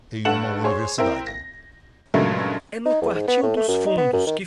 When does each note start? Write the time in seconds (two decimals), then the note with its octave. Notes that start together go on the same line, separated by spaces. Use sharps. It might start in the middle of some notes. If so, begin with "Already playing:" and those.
0.25 G2 A4 F#5 C#7 E7 F#7
0.64 G#4 C5 C#5
0.98 C4 E4 A#4 G5
1.27 A#6
2.14 G2 A#2 C#3 F#3 G#3 A3
2.86 D#4
3.02 E2
3.15 G#2
3.28 B3
3.43 A2
3.57 A3
3.68 F#2
3.86 D#4
3.98 B3
4.13 F#2
4.27 D#3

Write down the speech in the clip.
em uma universidade. É no quartinho dos fundos que